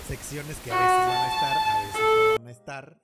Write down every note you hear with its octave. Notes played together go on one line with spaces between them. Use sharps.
F#4
A5
A4